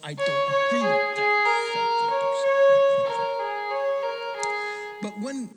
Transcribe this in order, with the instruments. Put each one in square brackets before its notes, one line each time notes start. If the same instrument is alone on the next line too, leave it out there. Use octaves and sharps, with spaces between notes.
[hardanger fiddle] C#5
C#5
G#4
G#4
A#4
C#5
C#5
A#4
G#4
C#5
A#4
G#4